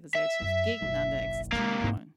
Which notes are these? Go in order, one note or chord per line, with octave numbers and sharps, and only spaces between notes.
E5
F#2
F#1 B1
C3 G#3 A#3 D4
G#2 E4